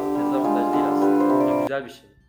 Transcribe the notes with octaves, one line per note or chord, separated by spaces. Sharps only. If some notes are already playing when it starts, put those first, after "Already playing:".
Already playing: D3 F4 G4
G3
G#3 F4
D3
G3 B4
C5
C3
D5
D5